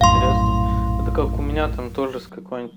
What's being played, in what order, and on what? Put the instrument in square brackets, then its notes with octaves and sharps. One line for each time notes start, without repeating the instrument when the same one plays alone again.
[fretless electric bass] A#1 F#2 A2 [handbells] F5 C6